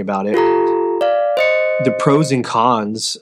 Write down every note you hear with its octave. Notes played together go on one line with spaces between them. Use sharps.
F4 G4 A4 A#5
D5 F5
C5 D#5 C#7